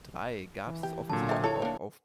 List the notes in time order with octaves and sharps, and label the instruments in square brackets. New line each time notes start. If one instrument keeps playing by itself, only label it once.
[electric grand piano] E3
[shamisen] G4
[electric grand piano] A#2 D3 F#3 [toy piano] A5
[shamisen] F3 A#4 D#5 [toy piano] E5 G5
[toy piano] E4 A5 [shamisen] A4 [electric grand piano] C#5
[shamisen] A#3 D4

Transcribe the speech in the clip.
3 gab es offensichtlich auch auf